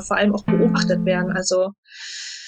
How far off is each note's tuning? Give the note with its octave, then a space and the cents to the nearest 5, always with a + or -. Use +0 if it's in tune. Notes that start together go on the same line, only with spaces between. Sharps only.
F3 -20 A3 -30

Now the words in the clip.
vor allem auch beobachtet werden. Also